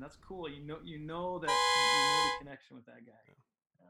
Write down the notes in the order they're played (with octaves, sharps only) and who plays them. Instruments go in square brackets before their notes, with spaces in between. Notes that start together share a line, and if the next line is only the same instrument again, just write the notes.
[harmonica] B4 G#5 C6